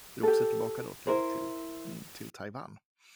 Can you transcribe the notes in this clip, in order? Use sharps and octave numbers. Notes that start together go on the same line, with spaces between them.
G4 A4
E4 A#4 C5